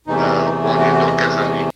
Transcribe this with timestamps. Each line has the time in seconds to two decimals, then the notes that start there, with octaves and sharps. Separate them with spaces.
0.07 E2 C3 E3 A3 D#4
0.17 D#4
0.25 C4
0.45 D#4
0.64 E4
0.78 F#4
0.92 F#4
1.07 D#5
1.21 C5
1.40 D#5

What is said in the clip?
E, on je dokazani